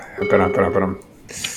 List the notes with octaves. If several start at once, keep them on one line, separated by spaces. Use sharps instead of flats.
G4 G#4 C#7